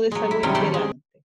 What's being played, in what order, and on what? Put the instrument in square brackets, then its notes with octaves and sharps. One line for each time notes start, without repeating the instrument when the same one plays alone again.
[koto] F#3 G#3
E4
C3 D#3 F#3 G3 C4 C#4
C#4 G4 C5 D5 A5
G#3